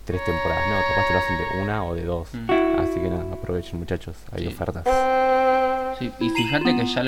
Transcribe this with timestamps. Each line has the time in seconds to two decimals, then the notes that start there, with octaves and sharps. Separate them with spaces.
0.16 C#5 A#5
2.49 E4 F#4
4.86 C4
6.21 E4
6.35 A#5 C7 D#7 E7 F#7
6.61 B3 F4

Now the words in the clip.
tres temporadas. No, capaz te lo hacen de una o de dos. Mm. Así que nada, aprovechen muchachos, hay Sí. ofertas. Sí, y fíjate que ya el